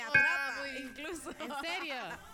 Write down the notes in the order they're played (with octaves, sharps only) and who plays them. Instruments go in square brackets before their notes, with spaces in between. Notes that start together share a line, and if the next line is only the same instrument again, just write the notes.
[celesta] G6 G#6 C#7 D#7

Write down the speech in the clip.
atrapa, muy bien. incluso. ¿En serio?